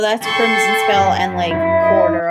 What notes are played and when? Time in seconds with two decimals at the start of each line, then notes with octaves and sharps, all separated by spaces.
0.21 A4 G5 C6 C#6
0.93 F#2
1.51 E4
1.82 D#5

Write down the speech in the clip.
that's Crimson Spell and like a quarter